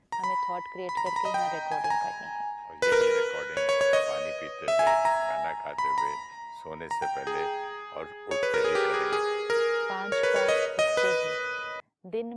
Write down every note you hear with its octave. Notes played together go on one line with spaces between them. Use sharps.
A#5
B5
B5
A#5
B5
A#5
D#5
G5
G#5
G#5
A#5
B4
A#4
B4
C#5
C#5
C#5
D#5
E5
G#5
A#5
A#5
B5
A#5
A#5
G5
G#4
C#5
B4
A#4
G#4
G4
G#4
G#4
A#4
C#5
B4
C#5
D#5
D#5
B4